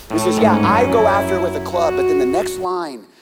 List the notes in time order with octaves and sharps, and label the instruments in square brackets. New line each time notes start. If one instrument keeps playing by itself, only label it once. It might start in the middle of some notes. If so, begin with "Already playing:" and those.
[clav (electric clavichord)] A2 [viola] A3
[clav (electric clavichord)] G#2
[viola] C#4
[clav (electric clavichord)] F#2
[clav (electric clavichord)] F#2 [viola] E4
[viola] F#4